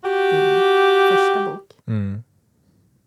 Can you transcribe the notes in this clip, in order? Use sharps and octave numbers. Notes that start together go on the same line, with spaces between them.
F#4 G4